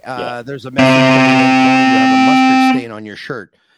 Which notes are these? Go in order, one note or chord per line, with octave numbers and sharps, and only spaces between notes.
C4 E5